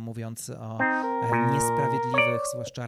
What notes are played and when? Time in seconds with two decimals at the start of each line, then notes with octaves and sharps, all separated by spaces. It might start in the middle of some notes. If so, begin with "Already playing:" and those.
0.80 C4 D#4
1.03 A#4
1.32 A#2
2.14 C#5 D5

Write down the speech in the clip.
mówiący o niesprawiedliwych, zwłaszcza